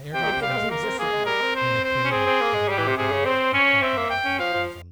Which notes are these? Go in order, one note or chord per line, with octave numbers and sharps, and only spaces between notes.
C3 G5
A#2
C3
G3 F5
G#3
A#3 A#4
C4
A#3 G#4
G#3
G3 A#4
C4
C5
C5
C#4
C4 G#4
C4
A#3
G#3
G3 G4
E3
C3
C3 G#4
C#3
C4 C5
C#4 C#5
C4 E5
A#3
G5
C#4
F3 F5
F3